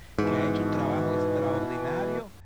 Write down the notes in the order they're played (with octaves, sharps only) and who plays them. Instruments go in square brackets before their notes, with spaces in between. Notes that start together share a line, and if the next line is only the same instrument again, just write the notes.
[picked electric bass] G#2 [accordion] B2 E3